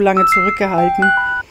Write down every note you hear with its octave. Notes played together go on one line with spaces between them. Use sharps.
E6
C7
G5
F#6
B5